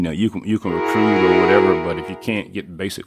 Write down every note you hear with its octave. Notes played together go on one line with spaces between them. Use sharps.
E4 F#4 G#4 A#4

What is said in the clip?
know, you can you can recruit or whatever, but if you can't get basic